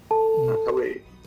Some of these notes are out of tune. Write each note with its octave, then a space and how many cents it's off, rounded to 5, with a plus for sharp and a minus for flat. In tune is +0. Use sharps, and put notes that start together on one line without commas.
A4 +15 A5 +0